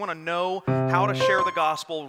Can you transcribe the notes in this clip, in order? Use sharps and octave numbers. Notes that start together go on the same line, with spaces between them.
C3
C5
C6